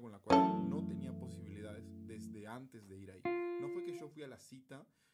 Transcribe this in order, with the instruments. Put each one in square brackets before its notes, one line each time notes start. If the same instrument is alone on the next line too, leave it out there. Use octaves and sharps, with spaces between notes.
[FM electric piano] F#2 E3 A3 [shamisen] C#4 A4
[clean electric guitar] F4